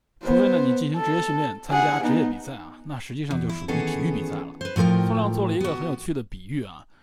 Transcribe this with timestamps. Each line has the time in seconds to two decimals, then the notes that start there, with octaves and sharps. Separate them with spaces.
0.24 B3 C5
0.96 A4
1.70 G#4 F#5
2.03 B3 D#4
3.31 E2
3.49 E4
3.68 D#3 E3 B3 C#4 G#4 A4
4.61 B4 C5
4.76 A2 F3 F4 A#4 G5
5.60 B3 F#4